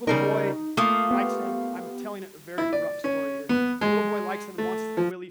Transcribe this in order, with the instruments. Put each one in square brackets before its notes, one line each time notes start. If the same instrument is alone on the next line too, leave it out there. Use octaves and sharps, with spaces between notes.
[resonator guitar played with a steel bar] C#3 G3 A#4 [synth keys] D#4
[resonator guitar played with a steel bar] A3 A#3 [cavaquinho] F4 F5 D#6
[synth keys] B3 G4
[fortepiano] E4
D5
C#4
B3
G#3
A3
F3